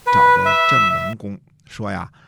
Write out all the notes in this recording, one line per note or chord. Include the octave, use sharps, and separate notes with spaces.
B4
E5